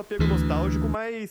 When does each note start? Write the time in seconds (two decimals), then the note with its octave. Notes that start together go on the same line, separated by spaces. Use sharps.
0.19 D2 E3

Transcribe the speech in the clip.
apego nostálgico, mas